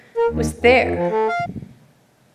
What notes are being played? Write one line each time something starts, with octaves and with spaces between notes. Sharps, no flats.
A#4
D#2
E2
F2
F3
A3
F5